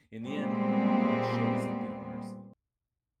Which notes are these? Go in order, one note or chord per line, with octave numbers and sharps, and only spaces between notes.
A#2 G3 G#3 B3 C4